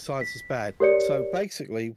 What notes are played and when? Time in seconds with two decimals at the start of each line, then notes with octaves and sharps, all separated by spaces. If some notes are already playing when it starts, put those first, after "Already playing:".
0.21 B6
0.80 G4 A#4 C#5 D5 C#7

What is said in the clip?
science is bad. So basically,